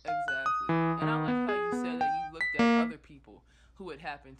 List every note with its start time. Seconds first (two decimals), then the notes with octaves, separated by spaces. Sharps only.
0.08 F5
0.28 F#6
0.46 D#6
0.69 E3
1.02 D#3
1.28 B3
1.49 G#4
1.72 B3
2.01 G5
2.41 B6
2.59 A#3